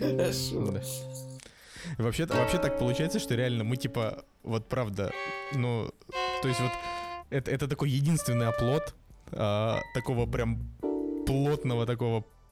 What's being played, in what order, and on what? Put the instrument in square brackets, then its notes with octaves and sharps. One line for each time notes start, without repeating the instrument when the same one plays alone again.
[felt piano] C3 G4
[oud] C#4 D#4 A4
[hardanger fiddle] G4 C#5
F#4 C5
F4
F4
[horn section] D5
[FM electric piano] A#5 B6
B1 A#2
D4 E4 F#4 A4 A#4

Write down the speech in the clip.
Хорошо. Вообще, вообще так получается, что реально мы типа, вот правда, ну, то есть вот это, это такой единственный оплот а, такого прям плотного такого